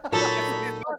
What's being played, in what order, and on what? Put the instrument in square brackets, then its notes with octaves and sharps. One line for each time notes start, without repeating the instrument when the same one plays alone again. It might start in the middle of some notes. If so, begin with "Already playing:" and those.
[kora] A#2 F#3 G#4 [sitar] D#4 A4 [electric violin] C#5 B5